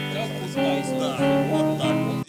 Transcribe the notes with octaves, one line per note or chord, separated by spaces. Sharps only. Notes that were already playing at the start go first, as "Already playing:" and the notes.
Already playing: D3 G3 B3
D3 F#3 A3 C#4 D4 G4
C4
D3 F#3 A3 C#4 D4 G4
D#4
C3 E3 G#3 C4 D#4